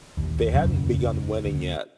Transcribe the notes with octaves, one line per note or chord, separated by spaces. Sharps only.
A#1 D#2
E1 B1 F#2 C#3
D2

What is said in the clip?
They hadn't begun winning yet.